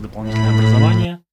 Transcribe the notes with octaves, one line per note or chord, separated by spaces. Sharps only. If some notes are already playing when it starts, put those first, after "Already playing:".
A2 B5